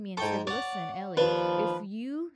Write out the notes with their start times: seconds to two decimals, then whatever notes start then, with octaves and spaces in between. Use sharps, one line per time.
0.17 G#2 A4 G5 C#6 D6
0.47 C#5 D5 F#5
1.17 D#2 F3 D4 B4